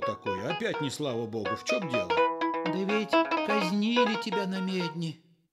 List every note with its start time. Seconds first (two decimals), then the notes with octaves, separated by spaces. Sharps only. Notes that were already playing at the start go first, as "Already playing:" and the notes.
0.02 B2 C#5
0.26 B4
0.38 B2
0.50 G#4
0.74 B2 A#4
1.09 G#3
1.45 B3 C#5
1.69 D#5
1.82 E3
1.94 D#5
2.10 A#4
2.17 E3 B4
2.41 E4
2.54 E3
2.66 D#4
2.89 C#3 C#4
3.13 E4
3.25 C#3
3.31 E4
3.37 D#4
3.50 C#4
3.60 G#3 D#4
3.96 C#3 B4
4.06 G#4
4.14 A#4
4.32 A#3 A#4
4.56 A#4
4.69 B2
4.80 A#4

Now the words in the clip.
такое? Опять не слава богу. В чем дело? Да ведь казнили тебя на медне.